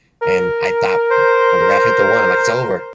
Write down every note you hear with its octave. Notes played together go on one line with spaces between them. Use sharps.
A#4
C5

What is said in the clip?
And I thought when the ref hit the one, I'm like, it's over.